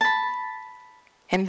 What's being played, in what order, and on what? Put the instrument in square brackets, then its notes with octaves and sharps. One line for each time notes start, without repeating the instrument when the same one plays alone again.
[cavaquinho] A5 B5